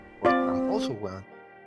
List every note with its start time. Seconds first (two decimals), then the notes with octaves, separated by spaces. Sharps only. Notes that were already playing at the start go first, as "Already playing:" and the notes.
0.25 C4 F4 D5